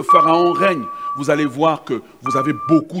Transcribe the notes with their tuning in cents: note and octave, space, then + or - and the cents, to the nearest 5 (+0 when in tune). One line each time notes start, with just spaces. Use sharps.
D6 -35
D6 +10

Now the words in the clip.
Pharaon règne, vous allez voir que vous avez beaucoup